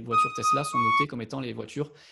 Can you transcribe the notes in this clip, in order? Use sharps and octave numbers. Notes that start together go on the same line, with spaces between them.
D#6
D#6
C#6